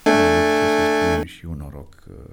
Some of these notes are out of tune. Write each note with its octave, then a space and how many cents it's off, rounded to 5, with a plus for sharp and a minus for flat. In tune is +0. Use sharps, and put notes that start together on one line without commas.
A3 +0 D4 +0 G#5 -15